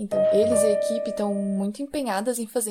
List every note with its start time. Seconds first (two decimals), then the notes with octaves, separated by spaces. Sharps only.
0.12 D#5
0.52 D5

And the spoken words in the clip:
Então, eles e a equipe estão muito empenhadas em fazer.